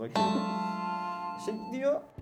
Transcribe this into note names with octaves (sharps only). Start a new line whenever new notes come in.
F#3 G#3 A3 D4 F4 A5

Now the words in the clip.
Okey. şey diyor,